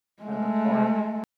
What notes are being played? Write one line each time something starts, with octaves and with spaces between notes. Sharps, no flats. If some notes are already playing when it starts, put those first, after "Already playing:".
G#3 A3